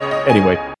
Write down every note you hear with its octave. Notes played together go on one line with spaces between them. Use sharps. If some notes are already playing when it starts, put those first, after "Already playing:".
Already playing: C#2 C#3 C#5 D#5
D#5
G#5